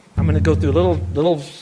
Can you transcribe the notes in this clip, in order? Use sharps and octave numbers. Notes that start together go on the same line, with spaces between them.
F2 G#2 E3 G#3